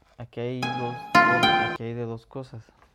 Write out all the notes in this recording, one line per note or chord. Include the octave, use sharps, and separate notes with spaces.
G#5
F4
G5